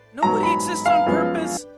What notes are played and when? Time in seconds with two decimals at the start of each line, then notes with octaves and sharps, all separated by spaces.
0.23 G#2 F#3 B3 A#5
0.43 B5
0.86 F5
1.06 F#2 F3 G#3 B3